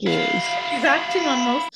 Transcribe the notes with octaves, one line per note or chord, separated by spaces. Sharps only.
E4 F5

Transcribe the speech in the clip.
you. She's, she's, acting on most